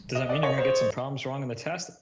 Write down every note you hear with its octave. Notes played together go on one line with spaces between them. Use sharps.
D#5
D5
C#5
C5